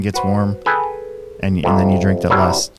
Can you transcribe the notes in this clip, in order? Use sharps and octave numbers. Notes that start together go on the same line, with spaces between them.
F#4 B4 C5
G#4 A4 B4 G5 G#5
F2 C3
C3 F#3 G3 C4 D4 E4